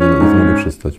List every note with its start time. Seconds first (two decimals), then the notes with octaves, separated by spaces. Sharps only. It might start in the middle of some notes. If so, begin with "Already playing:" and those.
Already playing: C#4
0.21 G#2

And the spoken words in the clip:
Na to mogę przystać.